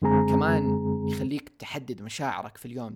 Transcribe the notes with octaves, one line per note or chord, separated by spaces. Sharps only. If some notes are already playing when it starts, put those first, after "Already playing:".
F#2 D3 G#3 C4 G#4 A#5